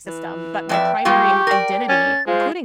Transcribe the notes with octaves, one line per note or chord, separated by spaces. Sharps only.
E3
F2 B4 D5 E5 G5
G3 G#3 F4 G4 C#6
A#4 D5
C#4 A6
G#3 F4 C5